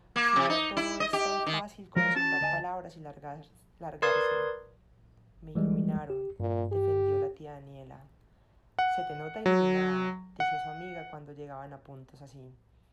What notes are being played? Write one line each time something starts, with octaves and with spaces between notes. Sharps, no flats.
A#3
C3
D#4
E4
D#5
G4
D#3
F3 F#3 G#3 A#4
C#4 F#4 A5
D2 D#5 G#5
A#4 B4 D5 C6 D#6 G#6
E3 G3 G#3
G4
G2 A#2
G4
F#5
F#3
F#5